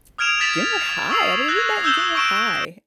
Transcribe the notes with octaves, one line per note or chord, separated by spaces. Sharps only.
D#6 F6 G#6 D7 E7 F7
D#6 G#6 A6 B6 E7 F#7
C#6 D#6 E6 G#6 C7
F#6 G#6 A#6
D#6 E6 F#6 G6 E7 G7
C#6 D7 E7